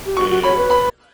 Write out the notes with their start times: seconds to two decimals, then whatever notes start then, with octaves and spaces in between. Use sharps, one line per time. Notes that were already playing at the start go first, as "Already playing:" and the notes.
0.06 G4
0.17 F#4 C#6
0.30 F#4
0.44 C#5 B5
0.57 B4
0.70 B5